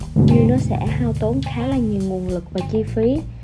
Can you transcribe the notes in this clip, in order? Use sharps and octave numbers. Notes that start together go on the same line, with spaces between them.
D2 G#2 B2